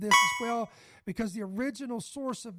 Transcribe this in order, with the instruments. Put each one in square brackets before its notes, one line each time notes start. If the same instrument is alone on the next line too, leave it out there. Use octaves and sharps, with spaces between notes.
[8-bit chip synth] B5 C#6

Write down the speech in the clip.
this as well, because the original source of